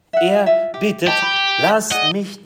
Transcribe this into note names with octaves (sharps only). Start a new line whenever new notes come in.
E5 F#5
F4 E5
G4
G4 D#5 A5 B5
B5
G#4 D5 D#5 F#5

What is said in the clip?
Er bittet, lass mich